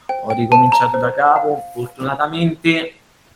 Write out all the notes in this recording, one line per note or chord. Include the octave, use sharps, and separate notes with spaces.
C5 G5
G5
C5 A5
A#5
C5
F5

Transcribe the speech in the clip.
ho ricominciato da capo fortunatamente